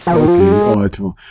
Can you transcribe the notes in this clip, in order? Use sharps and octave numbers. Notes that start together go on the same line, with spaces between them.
F3
D#3
F3
G3
G#3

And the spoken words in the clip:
Ok, ótimo.